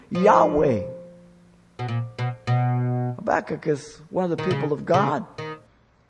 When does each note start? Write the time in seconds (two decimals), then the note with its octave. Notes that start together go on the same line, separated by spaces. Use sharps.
0.15 F3
1.79 B2
1.88 A#2
2.19 B2
2.47 B2
4.38 D#3
4.51 C#3
4.94 C#3
5.38 D#3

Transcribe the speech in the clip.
Yahweh. Habakkuk is one of the people of God.